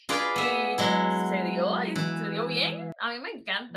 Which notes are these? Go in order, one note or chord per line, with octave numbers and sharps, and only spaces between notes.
F4 G#4 B4 D5 F5
B3 E5
F#3 G#3 E4
E3